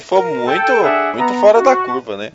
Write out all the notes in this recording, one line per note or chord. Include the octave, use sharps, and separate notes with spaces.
A#4
A4 G5
D4 G#4 E5 F#5
B3 A#5
F#4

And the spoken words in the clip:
for muito, muito fora da curva, né?